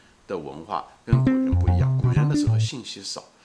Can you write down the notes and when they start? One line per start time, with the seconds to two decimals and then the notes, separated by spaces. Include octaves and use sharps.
1.12 C3
1.27 C4
1.52 F2
1.67 F2
1.80 C3
2.04 B2
2.16 D3
2.34 D4
2.47 A2